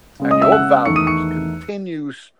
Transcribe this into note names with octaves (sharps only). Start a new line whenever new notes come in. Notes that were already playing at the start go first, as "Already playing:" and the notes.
C#3 G#3 C#4
D#5 D#6
E5 E6
F#5 F#6
E2 D#3 A3 D#4 C#6 C#7
D#6 D#7
C#6 C#7